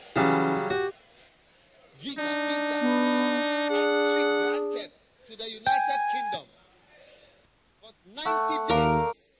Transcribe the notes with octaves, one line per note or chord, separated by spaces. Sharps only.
C#3 E3 F#3 G3 C#4 E4
F#4 G4
D4 D#4
B3
G#4 F#5
G5 G#5
A3 F#5
D#2 A#4 D5 F5 D6